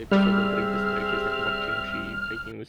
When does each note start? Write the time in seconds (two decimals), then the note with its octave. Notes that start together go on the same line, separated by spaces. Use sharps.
0.11 G3 C4 G#4 E5 F6